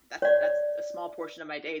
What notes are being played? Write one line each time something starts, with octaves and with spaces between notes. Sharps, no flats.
C#5 D5